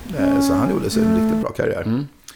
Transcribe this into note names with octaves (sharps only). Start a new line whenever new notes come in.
C#4
A3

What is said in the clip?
Eh, Så han gjorde sig en riktigt bra karriär.